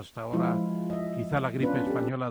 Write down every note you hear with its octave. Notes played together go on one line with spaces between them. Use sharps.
E3 F3 G#3 E4 F4
D#5 E5
B3 C#4 D4 F4 B4
G4 A4